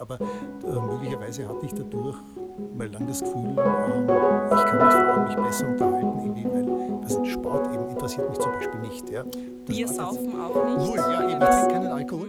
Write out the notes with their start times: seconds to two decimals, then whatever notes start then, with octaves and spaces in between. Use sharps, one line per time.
0.20 G#3 B4
0.42 C#4
0.64 F#4 G#4
0.76 B4
0.85 G#3 G#4
1.06 G#3 B4
1.28 C#4
1.39 G#4
1.50 F#4 B4
1.72 G#3
1.93 G#3 G#4
2.15 C#4
2.37 F#4
2.58 G#3
2.79 G#3
3.01 C#4
3.22 F#4
3.44 G#3
3.58 C#5
3.65 G#3 B4
3.87 B3
4.08 F#4 C#5
4.15 B4
4.22 G#4 C#5
4.31 G#3
4.51 G#3 B4 E5
4.73 B3
4.80 B4 E5
4.95 F#4
5.09 B4
5.17 G#3
5.37 G#3 B4
5.59 B3
5.81 F#4
6.02 G#3
6.25 G#3
6.45 B3
6.67 F#4
6.89 G#3
7.10 B3 G#4
7.32 F#4
7.46 B4
7.53 B3 G#4 C#5
7.75 F#4
7.96 B3 B4 E5
8.18 F#4 G#4 C#5
8.33 G#4
8.40 B3 B4
8.60 F#4 G#4
8.82 B3 B4
9.04 F#4
9.26 B3
9.47 F#4
9.69 B3
9.90 F#4
10.12 B3
10.34 F#4
10.49 B4
10.55 B3 G#4 C#5
10.76 F#4
10.98 B3 B4 E5
11.19 F#4
11.41 B3 C#5 F#5
11.62 F#4
11.84 B3